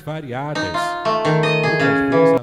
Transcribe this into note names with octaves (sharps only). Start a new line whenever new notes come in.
D#4
F4
A3
D#3
D#5
G#4
C#3
E3